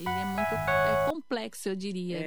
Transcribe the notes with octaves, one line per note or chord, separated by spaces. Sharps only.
F#2 F#5 B5
E5 G#5
G#1
C#5 F#5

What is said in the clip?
Ele é muito é complexo, eu diria, É.